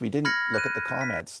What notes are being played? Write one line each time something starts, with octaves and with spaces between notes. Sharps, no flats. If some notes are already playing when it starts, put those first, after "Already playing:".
B5 F6 G#6 A#6 C#7
F#6 D#7
B6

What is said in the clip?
We didn't look at the comments.